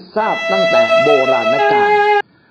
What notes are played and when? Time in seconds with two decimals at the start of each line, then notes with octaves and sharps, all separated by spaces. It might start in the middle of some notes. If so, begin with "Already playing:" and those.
0.21 E5
1.58 G#4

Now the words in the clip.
ทราบตั้งแต่โบราณกาล